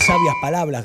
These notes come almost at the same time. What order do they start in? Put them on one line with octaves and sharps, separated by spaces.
D7 C#7 C6 B5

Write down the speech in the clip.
sabias palabras,